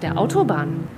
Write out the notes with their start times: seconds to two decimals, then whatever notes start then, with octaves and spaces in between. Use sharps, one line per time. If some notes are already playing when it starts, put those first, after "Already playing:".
0.06 C#3 E3